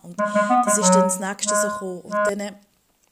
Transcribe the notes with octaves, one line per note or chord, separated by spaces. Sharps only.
G#3
G#3
B3
G#3
F#3
G#3
G#3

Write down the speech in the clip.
Und das ist dann das Nächste so gekommen. Und dann